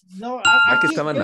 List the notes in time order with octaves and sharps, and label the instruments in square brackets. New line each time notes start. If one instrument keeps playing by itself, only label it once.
[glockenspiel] A5 F6 F7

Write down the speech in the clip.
No, a, ya que estaban yo...